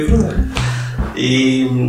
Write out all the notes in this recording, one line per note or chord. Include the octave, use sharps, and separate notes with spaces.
G2 D#3
A3 C4
B2
A3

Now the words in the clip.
verdade. E,